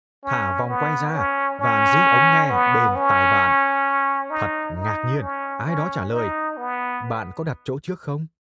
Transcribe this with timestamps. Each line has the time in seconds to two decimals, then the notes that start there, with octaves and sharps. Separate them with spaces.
0.24 C#4
0.69 B3
1.13 C#4
1.59 C#4
2.50 B3
2.96 C#4
4.30 D#4
4.77 D#4
5.21 C#4
5.67 C#4
6.12 D#4
6.57 B3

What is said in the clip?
thả vòng quay ra và giữ ống nghe bên tai bạn. Thật ngạc nhiên, ai đó trả lời. Bạn có đặt chỗ trước không?